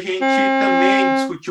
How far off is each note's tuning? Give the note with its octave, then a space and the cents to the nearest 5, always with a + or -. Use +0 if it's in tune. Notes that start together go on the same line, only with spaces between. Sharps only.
C4 +40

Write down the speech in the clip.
gente também discutir